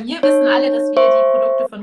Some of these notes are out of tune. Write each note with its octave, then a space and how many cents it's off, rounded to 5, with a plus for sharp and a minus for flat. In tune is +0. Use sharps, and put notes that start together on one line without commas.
D#4 -40 C#5 -20
C5 +20 E5 +15 C#6 +0